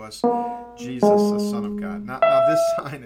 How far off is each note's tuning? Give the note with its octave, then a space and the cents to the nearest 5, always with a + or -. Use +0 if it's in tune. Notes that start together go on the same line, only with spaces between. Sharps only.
A#3 +45
G#3 -10
E5 +20